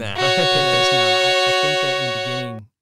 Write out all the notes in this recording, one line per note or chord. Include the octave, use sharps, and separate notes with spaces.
F#4 C#5